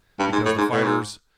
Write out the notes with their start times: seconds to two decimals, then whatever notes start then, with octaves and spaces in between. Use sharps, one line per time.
0.19 G2
0.32 G#2
0.45 A2
0.58 G#2
0.71 A2
0.83 G#2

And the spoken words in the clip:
because the fighters